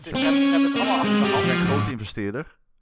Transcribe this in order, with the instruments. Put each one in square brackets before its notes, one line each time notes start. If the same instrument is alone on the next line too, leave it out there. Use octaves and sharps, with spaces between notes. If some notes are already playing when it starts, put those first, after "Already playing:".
[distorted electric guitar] C4
C#4
A#3
C4
G#3
G3
F3
G#2